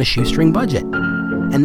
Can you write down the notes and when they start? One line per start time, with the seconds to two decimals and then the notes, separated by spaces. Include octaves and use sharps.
0.17 C#3 F#3 A3 E6
0.56 C#3 F#3 A3
0.93 C#3 F3 A3 F6
1.31 C#3 F3 A3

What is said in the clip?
a shoestring budget and